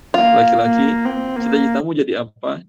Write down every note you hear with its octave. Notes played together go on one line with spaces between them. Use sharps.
A#3 F4
A#3
C4
A#3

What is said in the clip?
Laki-laki cita-citamu jadi apa?